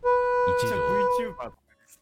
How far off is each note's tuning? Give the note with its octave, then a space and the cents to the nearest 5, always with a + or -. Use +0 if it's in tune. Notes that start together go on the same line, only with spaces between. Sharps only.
B4 -5